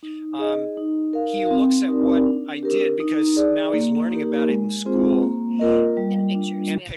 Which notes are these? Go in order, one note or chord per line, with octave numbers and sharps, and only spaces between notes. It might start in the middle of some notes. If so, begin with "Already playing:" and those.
D#4
G#4 D#5
D#4
A#4 F5
C4
D#4 G4 A#4 D5
D4
G4 A#4
D#4
G#4 D5
A#3
D#4 G4 A#4
G#3
C4 F4 G#4 C5
A#3
F4 A#4 D#5
G3
D4 F4